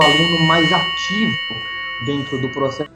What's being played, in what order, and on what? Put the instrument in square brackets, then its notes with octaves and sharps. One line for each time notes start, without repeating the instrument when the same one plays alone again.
[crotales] C#6 A#6 C#7 F7 F#7